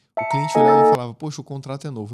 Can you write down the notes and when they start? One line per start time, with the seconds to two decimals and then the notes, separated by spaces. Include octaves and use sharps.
0.17 E5 A5 C#7
0.31 A#5
0.55 A#3 D#4 A4 D#5 G#5
0.68 A#5 E6 A6